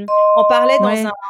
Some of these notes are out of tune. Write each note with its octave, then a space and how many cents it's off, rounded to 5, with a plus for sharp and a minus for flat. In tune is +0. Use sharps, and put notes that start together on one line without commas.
D#5 +0 C6 +0